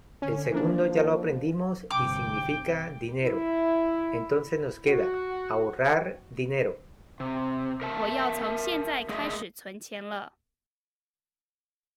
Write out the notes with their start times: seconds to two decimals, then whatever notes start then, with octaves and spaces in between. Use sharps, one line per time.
0.22 D3 C#4
0.52 E3 F3 A#3 D4
1.91 G1 C3 G5 D6
3.23 E4
4.87 F#4
7.20 C3
7.82 A#4 E5 A5
9.09 A3 G#4 D#5 E5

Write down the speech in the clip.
El segundo ya lo aprendimos y significa dinero. Entonces nos queda ahorrar dinero. 我要从现在开始存钱了。